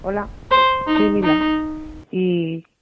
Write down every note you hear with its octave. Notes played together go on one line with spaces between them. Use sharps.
C5
D#4
D#4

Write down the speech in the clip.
Hola, soy Mila y